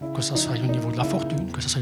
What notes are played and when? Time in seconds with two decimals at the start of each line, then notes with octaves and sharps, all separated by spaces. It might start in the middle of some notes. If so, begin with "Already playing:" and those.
0.01 C#3 E4
0.35 F3 D#4
0.69 A#3 D#4
1.02 C#3 E4
1.36 E2